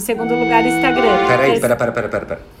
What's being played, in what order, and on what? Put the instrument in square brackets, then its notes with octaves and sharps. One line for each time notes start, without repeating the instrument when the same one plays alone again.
[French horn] E3 [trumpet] F#5
[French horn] A2 [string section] F4 F5 [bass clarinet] G4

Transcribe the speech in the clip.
Segundo lugar, Instagram. Peraí, Terce- pera, pera, pera, pera, pera.